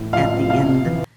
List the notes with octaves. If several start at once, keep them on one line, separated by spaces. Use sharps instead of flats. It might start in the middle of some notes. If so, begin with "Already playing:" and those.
Already playing: A2 E3
F3 F5
C3 F5
E3